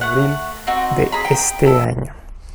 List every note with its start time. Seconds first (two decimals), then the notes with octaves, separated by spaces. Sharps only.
0.01 A3 F#5
0.67 C4 D#4 F#4 C#5
1.12 G#4 A#5 B5
1.25 G5
1.66 E4 A4